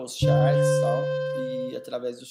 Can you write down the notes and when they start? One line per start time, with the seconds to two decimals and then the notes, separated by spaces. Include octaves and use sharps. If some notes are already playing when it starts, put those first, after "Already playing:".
0.22 D3 C5